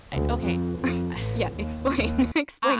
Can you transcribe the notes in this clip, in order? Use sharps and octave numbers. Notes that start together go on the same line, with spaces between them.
D2
F2
F2
A1
D#2
D#2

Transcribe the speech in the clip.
I, okay, yeah. Explain. explain.